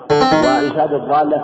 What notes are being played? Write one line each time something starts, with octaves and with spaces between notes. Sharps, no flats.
D3
C4
D#3
D4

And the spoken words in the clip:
وإنشاد الضالة